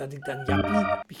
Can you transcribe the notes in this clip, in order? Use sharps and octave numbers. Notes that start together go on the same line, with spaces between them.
F#5
F#2 G3 D4 E5 D6 G6
D#5 F5 A#5 D6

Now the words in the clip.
hatte ich dann Yappi, mich